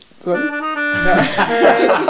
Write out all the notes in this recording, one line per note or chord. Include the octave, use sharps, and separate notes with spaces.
D4
D4
D#4
D4
A#3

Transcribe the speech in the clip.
Soll ich?